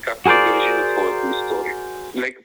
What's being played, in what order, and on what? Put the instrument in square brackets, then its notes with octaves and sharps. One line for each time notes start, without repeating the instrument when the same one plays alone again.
[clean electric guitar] F#4 G#4 A#4 C5 D5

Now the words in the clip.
как той държи на своята история. Лека